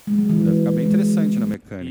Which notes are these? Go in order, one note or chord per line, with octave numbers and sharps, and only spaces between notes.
G#3
F#3
E3
F#3
G#3
F#3
A#3